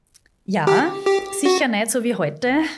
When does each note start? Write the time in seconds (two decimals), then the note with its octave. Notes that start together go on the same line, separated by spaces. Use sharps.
0.67 G4
1.06 G4
1.45 F#4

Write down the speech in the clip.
Ja, sicher nicht so wie heute.